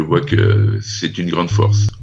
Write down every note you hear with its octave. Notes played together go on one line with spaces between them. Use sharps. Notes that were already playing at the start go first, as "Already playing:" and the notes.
C#3
G#2
G#2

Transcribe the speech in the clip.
vois que c'est une grande force.